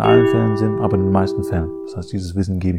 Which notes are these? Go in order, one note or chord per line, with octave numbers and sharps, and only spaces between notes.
E4 G4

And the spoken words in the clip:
allen Fällen Sinn, aber in den meisten Fällen. Das heißt, dieses Wissen gebe